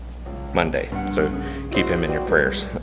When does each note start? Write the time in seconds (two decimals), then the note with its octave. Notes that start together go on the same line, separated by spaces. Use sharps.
0.26 C#2
0.92 G2 F#5
1.31 C#3 G#4
1.71 E4 F#4 G#4 C5 D#5
2.08 F#4 B4 D5 G5
2.28 G3 G#3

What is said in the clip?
Monday, so keep him in your prayers